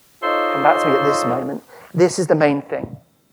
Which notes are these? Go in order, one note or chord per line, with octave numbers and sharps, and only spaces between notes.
D#4 F4 A4 C5 C#5 D#5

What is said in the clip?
Come back to me at this moment. This is the main thing,